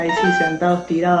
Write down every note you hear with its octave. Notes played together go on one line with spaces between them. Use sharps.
A#5
A4
G5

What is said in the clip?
ahí sí, sentados, tirados